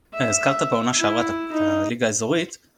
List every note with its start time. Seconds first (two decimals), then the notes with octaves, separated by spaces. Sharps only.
0.14 E5
0.98 E4
1.52 D#4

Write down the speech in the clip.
הזכרת בעונה שעברה את הליגה האזורית.